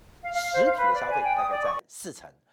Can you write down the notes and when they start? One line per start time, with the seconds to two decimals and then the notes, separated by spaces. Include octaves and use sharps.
0.22 F5
0.34 F5
0.53 C5
0.65 F5
0.77 B4
0.94 D5
1.10 G#5
1.23 G5
1.36 D#6
1.51 D5
1.65 C#6